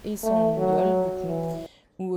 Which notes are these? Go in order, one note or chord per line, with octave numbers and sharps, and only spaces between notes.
A3
F#3
E3